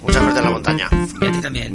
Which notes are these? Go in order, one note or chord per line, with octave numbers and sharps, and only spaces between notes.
G3 D#4
G#3 D4
F3
D#3
F3 D4
G3
F3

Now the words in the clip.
mucha suerte en la montaña. Y a ti también.